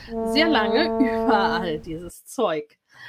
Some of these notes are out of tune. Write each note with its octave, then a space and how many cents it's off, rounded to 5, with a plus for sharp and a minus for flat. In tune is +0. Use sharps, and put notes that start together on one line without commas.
A3 +45